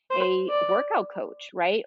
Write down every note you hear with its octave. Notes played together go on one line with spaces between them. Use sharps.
C5
D5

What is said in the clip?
a workout coach, right?